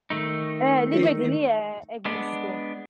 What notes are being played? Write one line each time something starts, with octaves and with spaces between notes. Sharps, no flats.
D#3 A3 D#4
G#3 B3 D4